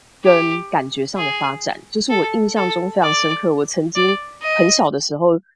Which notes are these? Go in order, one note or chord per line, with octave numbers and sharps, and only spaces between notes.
G4
G#4
A4
A4
D5
D5
D#5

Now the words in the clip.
跟感觉上的发展，就是我印象中非常深刻。我曾经很小的时候，